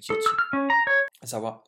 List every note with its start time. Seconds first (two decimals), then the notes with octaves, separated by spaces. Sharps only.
0.10 A4
0.26 E6
0.38 F6
0.53 C#4
0.70 A#5
0.87 C#5